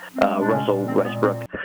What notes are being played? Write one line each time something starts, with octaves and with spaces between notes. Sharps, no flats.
G#3 C4
A#2 D4
C#3 C#4
A#2
G#3 C4
B3
A#2
C4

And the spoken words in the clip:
uh, russell westbrook.